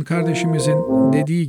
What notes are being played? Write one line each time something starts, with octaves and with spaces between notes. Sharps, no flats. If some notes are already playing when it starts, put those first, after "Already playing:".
F3 E4 F4 A#4
B1 A#4 C5
A2 C3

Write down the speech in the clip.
kardeşimizin dediği